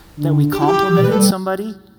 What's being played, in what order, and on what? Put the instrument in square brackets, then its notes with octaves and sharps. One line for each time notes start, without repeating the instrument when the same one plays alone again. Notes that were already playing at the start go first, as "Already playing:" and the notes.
[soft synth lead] D3
[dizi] G4
E4
G4
[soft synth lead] E3
[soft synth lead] B2 [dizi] D5
[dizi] B4
[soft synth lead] A3
[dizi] A4
[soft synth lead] G3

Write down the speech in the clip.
that we complimented somebody